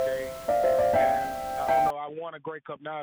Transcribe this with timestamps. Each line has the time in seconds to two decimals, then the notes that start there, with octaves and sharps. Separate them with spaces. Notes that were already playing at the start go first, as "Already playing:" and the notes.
Already playing: C5 E5
0.48 D5 F5
0.63 C5 E5
0.79 D5 F5
0.94 E5 G5
1.68 E5 G5